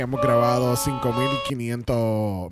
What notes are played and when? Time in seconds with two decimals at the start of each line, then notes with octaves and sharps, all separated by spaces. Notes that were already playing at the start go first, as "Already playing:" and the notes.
0.14 C#4 D5
0.64 A4
1.10 C#5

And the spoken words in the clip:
hemos grabado 5500